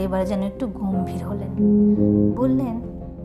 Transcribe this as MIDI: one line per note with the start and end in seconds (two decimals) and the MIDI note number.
1.58 1.95 56
1.97 2.29 44
2.40 2.63 48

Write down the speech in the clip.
এবার যেন একটু গম্ভীর হলেন। বললেন,